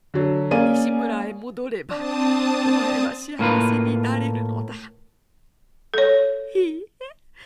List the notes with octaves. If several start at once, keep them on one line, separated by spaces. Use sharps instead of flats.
D3 F#3
A#3 C#4 G#4 D5 D#7
C4 D4 A5 D#6
A2 A#3 F4 B4
A4 C#5